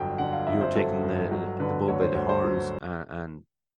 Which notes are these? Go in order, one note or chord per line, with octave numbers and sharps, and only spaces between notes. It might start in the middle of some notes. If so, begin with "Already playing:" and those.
Already playing: G1 F2 D3 F#3 G5
D3 F#5
F5
F2 E5
C5
F#3 A4
G1
F#3
D3 B4
D2 C#5
C5
D2 C5
C5
F#3